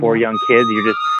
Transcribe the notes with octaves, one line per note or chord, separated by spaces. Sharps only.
D#6
D#6
D6
F6
D#6